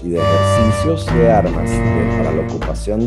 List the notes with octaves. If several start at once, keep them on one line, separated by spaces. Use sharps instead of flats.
G2 D5
E2
F#2 A#2